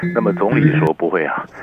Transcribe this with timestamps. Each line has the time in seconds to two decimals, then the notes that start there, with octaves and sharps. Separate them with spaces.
0.03 F3
0.52 D3
0.62 D#3